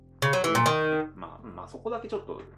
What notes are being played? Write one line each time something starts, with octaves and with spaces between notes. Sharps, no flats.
C#3
F#3
E3
A#2
D#3